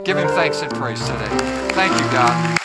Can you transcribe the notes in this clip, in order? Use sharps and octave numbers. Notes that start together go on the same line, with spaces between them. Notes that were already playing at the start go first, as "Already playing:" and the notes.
Already playing: G3
D3 D5
C5
A#4
C5
G3 A4
A#2
C2
C4 G4
G3
E4
A#2 F4
E4
E3 F4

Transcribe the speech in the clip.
Give him thanks and praise today. Thank you, God.